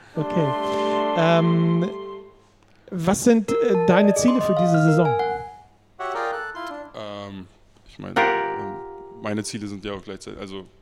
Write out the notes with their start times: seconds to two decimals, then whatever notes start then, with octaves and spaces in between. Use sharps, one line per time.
0.16 G3 A3 D4 C6
3.48 A#4
3.75 A5
3.89 D5
4.01 D#5
4.16 G#4
4.28 C6
4.41 D#5
4.57 F5
4.74 F6
4.87 A#4
5.05 G#5
5.19 F#5
5.99 F#4 G4 C#5 E5 F#5
6.14 F4 G#4 A#4 D5 G5 A#5
6.32 A4 F#6
6.55 E4 F4 C6
6.70 D4
8.16 F4 G4 A#4 F#5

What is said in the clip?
Okay. Ähm, was sind äh, deine Ziele für diese Saison? Ähm, ich meine, äh, meine Ziele sind ja auch gleichzeitig, also